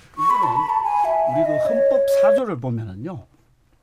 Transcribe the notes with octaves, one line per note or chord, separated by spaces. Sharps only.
C#6
B5
A5
B5
A5
G#5
E5
E5
D#5
C#5
C#5